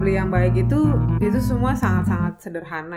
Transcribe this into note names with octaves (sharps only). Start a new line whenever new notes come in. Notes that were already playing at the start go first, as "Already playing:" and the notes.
Already playing: A#1 E3 G#3
A#1 A#2
A#1 A#2 E3
D#3
E3
G3 A#3
A#1 G#2 G#3 B3
G#1 G2 G3 A#3
E3 G#3
G3 A#3
E3 G#3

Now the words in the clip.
beli yang baik itu itu semua sangat-sangat sederhana